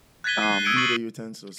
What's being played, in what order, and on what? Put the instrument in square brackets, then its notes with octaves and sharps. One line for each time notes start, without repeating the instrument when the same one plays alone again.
[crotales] F#6 G#6 A6 B6 D#7 G7
F#6 C7 D#7
G7
D#6 E6 G#6 C#7 D7
C#6 A6 C7 F#7 G7